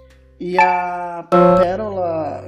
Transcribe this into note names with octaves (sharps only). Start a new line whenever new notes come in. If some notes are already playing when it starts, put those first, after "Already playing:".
A5 D7
F3 C#5 E6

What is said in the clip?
E a pérola.